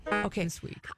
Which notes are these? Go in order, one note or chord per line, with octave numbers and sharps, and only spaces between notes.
G#3 D#4 B4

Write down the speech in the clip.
Okay. This week.